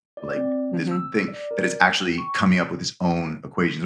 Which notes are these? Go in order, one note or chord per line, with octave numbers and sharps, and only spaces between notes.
D5
C4
E6
D5
A#4
G5
C#6